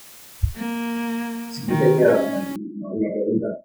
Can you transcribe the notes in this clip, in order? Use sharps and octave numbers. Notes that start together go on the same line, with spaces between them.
A#3
D#3
C#4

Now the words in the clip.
Si yo tenía una pregunta,